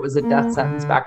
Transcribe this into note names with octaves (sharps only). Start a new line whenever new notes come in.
A#3
D3